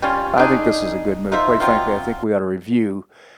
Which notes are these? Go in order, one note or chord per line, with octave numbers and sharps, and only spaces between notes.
G3 C#4 F4
D4 D#4 G#4
D#4 F4 C5 E5
F3 F#3 C4 F4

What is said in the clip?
I think this is a good move. Quite frankly, I think we ought to review